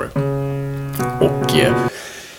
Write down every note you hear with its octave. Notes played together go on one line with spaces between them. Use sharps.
C#3
B2
C#3
B2
A#2
B2